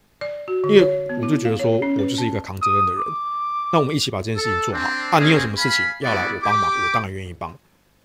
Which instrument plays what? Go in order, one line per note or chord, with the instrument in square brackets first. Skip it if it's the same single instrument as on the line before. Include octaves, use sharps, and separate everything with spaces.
[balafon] D5
F#4
D3
C#5
B3
E4
F5
C#5
C#4
B4
A5
[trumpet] D#6
D6
[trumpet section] A4
C4 D4
A#3 C4 C#4 G#4
F5 G#5 B5
G3 B3 E4 F#4 D5
G4 D6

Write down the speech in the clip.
因为我就觉得说，我就是一个扛责任的人，那我们一起把这件事情做好啊！你有什么事情要来我帮忙，我当然愿意帮。